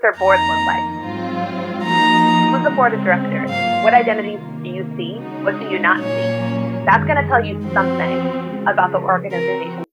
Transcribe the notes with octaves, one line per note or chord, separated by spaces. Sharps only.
F2 D#3 A#3 D#4 A#5
G#2 F#3 C4 F4
F3 A#3 D#4 F#4 A#5
C#3 G#3 C4
G#2 F#3 A#3 F4 F5
C3 D#3 A#3
C#3 G#3 D#4 F#4
A#2 F#3 A#3 C#4 C#5
F#2 D#3 G#3
F3 C4 F#4 C5
C#3 F3 G#3
F3 C4 F#4 A#4